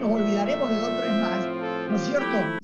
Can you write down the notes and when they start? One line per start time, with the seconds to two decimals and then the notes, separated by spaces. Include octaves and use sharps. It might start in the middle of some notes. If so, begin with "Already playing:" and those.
Already playing: A#2 F3 A3
0.15 E5
0.44 E5
1.02 A2 F3 C4 F4
1.60 A4
1.89 G4
2.17 F3 A3 E4 G4